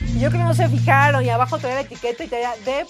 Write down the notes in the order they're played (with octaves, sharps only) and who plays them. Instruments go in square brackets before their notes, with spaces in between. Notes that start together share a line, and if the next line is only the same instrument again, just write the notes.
[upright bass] A#2 F3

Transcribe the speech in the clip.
y yo creo que no se fijaron y abajo traía la etiqueta y traía de